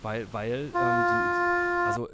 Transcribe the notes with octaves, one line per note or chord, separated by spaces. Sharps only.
F4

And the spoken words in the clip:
Weil, weil ähm, die, also